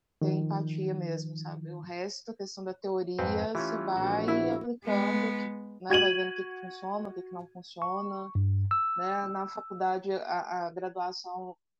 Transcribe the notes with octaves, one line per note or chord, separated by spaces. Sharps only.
D#3 F3
F2 G#2 C4 B4
E3 A3 C#4 F4 G4 E5
A#1 F#4
E4
G#3 B3
F#4 G#6 D#7 F#7
C#6
G2
E6